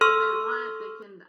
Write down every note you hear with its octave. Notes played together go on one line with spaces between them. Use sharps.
A4 C6 C#6 E6 F6